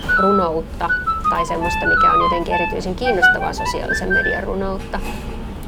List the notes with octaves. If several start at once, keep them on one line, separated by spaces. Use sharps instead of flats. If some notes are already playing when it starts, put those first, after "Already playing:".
F#6
E6
F#6
E6
D#6
C6
B5
A5
F#6
E6
D#6
C6
B5
A5
G5
F#5
G5
A5
B5
G6
A6
G6
A6